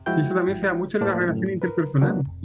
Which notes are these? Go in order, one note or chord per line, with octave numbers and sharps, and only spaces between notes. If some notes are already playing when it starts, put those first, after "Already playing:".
F3 G#3 E4 F#4 G5 G6
A2 A#3 C5 D5 A5
F#2 A2
A#4 B4
C3 F#3 A#3 B3 D4 F#4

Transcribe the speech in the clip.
Y eso también se da mucho en las relaciones interpersonales.